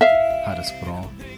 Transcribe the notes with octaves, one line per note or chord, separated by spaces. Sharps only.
E5 F5